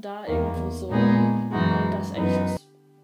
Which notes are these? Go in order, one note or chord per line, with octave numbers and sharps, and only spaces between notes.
E2 D#3 A#3
A#2 G#3 B3 D#4 G#4
F#2 E3 G#3 D#4 F#4
F#2 E3 B3 D#4